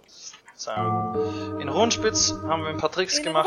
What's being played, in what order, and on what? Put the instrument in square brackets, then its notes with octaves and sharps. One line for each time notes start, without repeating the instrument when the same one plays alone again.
[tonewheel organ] A2 F3 A3 [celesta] F#5 D6
[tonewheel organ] G2 D#4 [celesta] A4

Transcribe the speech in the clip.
Sagen. In Rundspitz haben wir ein paar Tricks In gemacht.